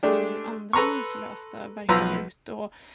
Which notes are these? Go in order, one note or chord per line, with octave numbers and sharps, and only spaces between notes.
G#3 A3 D4 G4
A4 B4 A#5 C6 C#6
B1 F3 B4 A#5 C6 E6